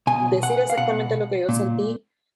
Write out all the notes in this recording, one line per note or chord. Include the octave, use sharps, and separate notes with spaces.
B2 G#5
F#5
F5
B2 F#5
A#2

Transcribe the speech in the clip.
decir exactamente lo que yo sentí